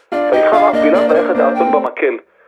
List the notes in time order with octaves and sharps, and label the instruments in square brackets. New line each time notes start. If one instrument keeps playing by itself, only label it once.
[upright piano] D4 F4 [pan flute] D5
[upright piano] D#4 G4 [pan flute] D#5
[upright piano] D4 F4 [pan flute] F5
[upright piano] A#3 D4 [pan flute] D#5
[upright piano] A#3 D4 [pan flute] D5
[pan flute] C5
[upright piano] A#3 D4 [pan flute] A#4
[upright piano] A#3 D4 [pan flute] C5
[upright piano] A#3 [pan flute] G5
[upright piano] A3 C4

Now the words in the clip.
ויחר אף בלעם ויחת האתון במקל.